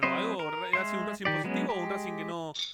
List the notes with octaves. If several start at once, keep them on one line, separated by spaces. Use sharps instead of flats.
F#3 C4 B4 C5 D#5
A#4
G#3 E5 C6
D#3 G4 D5
F#3 G#3 B3 C#4
G#3 G4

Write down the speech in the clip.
No, algo ha sido un Racing positivo o un Racing que no,